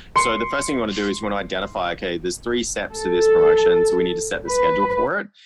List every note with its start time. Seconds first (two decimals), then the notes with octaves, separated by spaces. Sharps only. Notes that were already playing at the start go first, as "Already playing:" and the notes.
0.16 C6 C#7
2.93 A4
4.48 B4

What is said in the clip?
So the first thing you want to do is you want to identify, okay, there's three steps to this promotion, so we need to set the schedule for it,